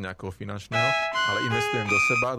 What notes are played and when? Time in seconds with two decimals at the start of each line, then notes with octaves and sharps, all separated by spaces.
0.72 E5 G#5
1.13 C6 F#6
1.50 G#4
1.87 D#6 D7